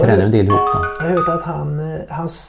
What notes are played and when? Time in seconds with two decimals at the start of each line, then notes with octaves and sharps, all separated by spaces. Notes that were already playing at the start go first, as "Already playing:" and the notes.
0.50 G#4 D#5 F#5 C#6
0.67 D#6
0.83 F#6
1.00 F#6
1.17 D#6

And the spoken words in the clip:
tränade en del ihop då. jag har hört att han, eh, hans